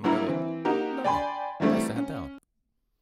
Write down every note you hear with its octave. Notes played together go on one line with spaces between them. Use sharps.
F#3 G3 A#3 D4 E4 A#4
E3 C4
A#3 D#4 F#4 G4 A#4
D5 G5 G#5 B5 C6
E3 F#3 G3 A3 C4
C#4